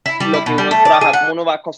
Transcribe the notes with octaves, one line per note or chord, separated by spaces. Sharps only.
E4
G3
E4
B2
G3
A3
D5
G#4
F#5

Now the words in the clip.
lo que uno trabaja, como uno va a